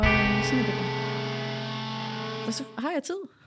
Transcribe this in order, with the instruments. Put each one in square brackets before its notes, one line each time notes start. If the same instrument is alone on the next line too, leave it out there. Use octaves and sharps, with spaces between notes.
[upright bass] C3 [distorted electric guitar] A3 G#4 [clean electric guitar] B3 G4